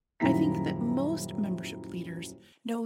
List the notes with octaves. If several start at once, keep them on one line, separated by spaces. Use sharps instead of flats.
D#1 F#2 D#3 E4 A#5 B6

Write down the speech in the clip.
I think that most membership leaders know